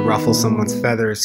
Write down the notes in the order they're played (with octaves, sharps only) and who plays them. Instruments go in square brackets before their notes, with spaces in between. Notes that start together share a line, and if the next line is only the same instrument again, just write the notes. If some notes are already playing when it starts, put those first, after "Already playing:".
Already playing: [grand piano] D#3 [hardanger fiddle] B3
[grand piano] D#4
A#2
G#3
B3